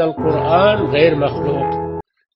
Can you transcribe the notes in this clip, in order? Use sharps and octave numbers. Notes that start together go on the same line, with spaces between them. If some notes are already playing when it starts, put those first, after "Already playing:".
Already playing: F5
F2 C3 G#3
A5
G#5
B5
B1 B2 G#3 B5
F2 E3 G#3
G#5
A5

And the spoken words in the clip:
القرآن غير مخلوق